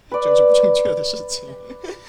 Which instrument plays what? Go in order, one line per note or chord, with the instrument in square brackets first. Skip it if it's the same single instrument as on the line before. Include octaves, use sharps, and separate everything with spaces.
[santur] B4 D5